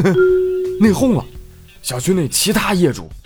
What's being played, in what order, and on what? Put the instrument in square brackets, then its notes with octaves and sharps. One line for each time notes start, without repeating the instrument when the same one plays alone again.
[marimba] F#4 F6